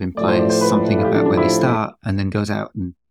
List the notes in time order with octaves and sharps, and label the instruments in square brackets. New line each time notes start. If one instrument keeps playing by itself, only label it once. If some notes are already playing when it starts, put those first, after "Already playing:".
[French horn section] A2 F3 A3 [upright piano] D5
[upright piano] C5
D5
C5
B4
F4
G4
D4
D4
E4